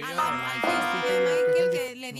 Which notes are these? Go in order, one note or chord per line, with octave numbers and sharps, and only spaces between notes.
A#3 A#5 D#6 E6
B3 F4
B4